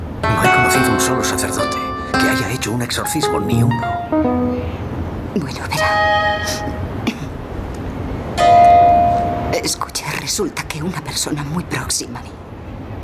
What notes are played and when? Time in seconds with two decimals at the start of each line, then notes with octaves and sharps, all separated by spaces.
0.23 A3
0.44 F#4
0.75 C4
1.59 D5
2.14 C4
3.04 G#5
3.23 G#4
3.40 G2
3.52 A#2
3.71 A#5
3.83 F5
4.12 D#4
4.25 B3
5.77 D#5 G#5
8.38 F4 B4 D#5 F5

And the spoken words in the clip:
no he conocido un solo sacerdote que haya hecho un exorcismo, ni uno. Bueno, verá. Escuche, resulta que una persona muy próxima a mí